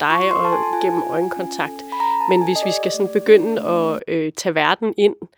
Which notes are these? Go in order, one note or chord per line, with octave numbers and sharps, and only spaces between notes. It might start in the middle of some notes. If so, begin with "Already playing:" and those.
F4 C#6
C6
A4 A5
G#5
A5
F4 G#5
F4
C#4
A4
B5
C#4 A#5
A5
A4
G#5
D#5
G4 D5
A3
D4
A3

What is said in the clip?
dig og gennem øjenkontakt. Men hvis vi skal sådan begynde at øh, tage verden ind,